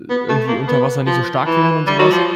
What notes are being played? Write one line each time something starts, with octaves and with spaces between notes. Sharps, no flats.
B3
A3
A#3
B3
F3
E3
G3
F#3
F3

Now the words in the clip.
irgendwie unter Wasser nicht so stark wären und sowas.